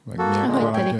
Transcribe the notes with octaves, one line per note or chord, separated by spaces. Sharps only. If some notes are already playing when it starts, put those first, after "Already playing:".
A#3 F#4 A4
A#2 D3 G#3
F#2 C#5 G5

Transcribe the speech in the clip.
Meg milyen Hogy kalandjai?